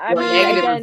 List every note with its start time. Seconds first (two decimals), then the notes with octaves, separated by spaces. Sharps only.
0.18 F4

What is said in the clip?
I mean, negative again,